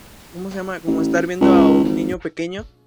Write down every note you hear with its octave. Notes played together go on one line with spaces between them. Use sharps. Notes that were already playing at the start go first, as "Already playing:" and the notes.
A1
C#2
G#1